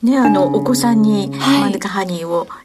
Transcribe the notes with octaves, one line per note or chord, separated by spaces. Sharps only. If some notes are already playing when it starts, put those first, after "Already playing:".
C#3 D4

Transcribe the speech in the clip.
ね、あの、お子さんにマヌカハニーを